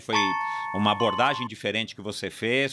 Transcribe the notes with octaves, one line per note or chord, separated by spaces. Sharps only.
A5 A#5 C#6 A6 C#7
C6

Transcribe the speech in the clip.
Foi uma abordagem diferente que você fez?